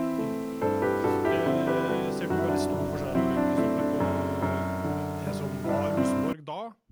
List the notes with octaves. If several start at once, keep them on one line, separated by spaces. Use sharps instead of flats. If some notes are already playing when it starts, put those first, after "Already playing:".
Already playing: E3 C4 E4
A3
G2 A4 C5
G4 B4
G2 F#4 A4
E4 G4
D3 C4 E4
G4 B4
G3 F#4 A4
F#2 F#4
E4
D4 F#4
F#2
F#3 C4 E4
D4
A3 C4 E4
D4
F#2
F#2
D3
G3
E4
G2 D4
C4 E4